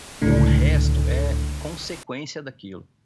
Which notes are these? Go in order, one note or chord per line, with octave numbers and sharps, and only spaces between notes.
C#2 A2 D3